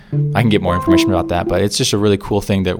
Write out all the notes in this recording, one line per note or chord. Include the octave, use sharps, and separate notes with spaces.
D3
C5
E4
F4